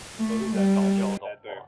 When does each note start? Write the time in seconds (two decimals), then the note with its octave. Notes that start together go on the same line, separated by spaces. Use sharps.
0.18 A3
0.54 G3